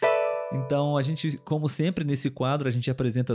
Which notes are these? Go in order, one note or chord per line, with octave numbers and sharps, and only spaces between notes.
A4 B4 D5 E5